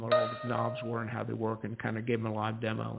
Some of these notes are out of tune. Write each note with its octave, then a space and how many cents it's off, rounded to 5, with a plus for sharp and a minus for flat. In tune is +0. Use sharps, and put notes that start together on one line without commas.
D#5 +0 D#6 +0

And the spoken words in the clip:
what all the knobs were and how they work and kind of give him a live demo.